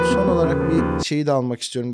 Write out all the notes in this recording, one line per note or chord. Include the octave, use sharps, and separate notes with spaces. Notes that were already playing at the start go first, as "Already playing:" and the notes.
Already playing: D#2 F3 B4
D#2
D#2
C#3
F3
D#2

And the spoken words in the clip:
Son olarak bir şeyi de almak istiyorum.